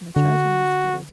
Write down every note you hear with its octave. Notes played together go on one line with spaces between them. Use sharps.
D3 F#4